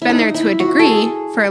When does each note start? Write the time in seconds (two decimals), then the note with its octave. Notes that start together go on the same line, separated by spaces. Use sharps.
0.02 E4
0.09 D#4
0.34 E4
0.60 F#4
0.79 A4
0.86 G#4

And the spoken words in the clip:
been there to a degree for a